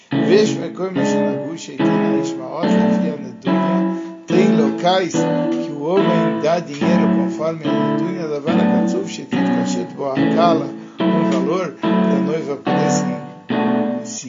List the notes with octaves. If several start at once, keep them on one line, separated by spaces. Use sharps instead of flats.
C#3 E3 A3
C#3 G#3 D4
C#3 E3 G#3 C#4 E4
B2 F#3 A3 D4
F#3 C#4 E4
E3 A3 C#4
E3 B3 D4
E3 A3 E4
A2 F#3 C#4 E4
D3 A3 E4
A2 F#3 B3 D4
B2 F#3 C#4
C#3 E3 A3 C#4
F#3 A3 E4
F#3 A3 E4
D3 F#3 B3 D4 F#4
B2 A3 D4 F#4